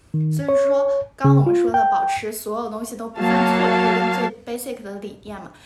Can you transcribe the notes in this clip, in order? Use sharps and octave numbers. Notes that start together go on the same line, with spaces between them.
D#3
C#5
C#3
F4
G5
F#3 A#3 F5 A5